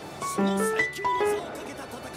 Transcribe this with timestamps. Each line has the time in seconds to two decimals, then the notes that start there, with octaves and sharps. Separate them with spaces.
0.22 C#6
0.38 G3
0.60 A4
0.79 B6
1.05 B5
1.20 G#4